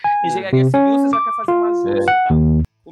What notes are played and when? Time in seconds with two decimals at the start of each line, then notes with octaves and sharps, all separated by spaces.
0.04 G#5
0.53 C3
0.74 C#4
1.13 D6
1.48 F4
2.08 F#5
2.30 D#2